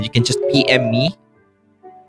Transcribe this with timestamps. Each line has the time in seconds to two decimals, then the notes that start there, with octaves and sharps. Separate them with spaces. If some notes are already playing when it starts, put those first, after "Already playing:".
0.19 F#4
0.31 G#4
0.43 C#5
0.55 E5
0.67 D#5
0.84 E5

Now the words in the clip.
you can just PM me